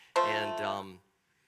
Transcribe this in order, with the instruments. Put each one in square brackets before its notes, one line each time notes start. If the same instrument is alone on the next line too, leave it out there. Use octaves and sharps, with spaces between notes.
[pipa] F3 A3 C5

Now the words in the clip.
And um,